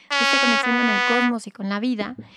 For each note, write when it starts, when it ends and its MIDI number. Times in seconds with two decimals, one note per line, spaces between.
0.11 0.60 61
0.63 1.27 59